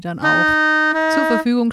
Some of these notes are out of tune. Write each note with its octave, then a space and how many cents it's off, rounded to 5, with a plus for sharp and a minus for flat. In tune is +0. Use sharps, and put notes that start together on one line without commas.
D#4 -10
D#4 +35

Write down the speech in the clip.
dann auch zur Verfügung